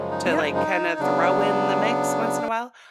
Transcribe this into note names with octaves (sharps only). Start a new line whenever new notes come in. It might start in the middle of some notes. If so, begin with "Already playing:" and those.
Already playing: F#2 C#3 F3 G#3
D#4
D#4
C#3 F#3 B3 D4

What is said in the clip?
to Yep. like kind of throw in the mix once in a while.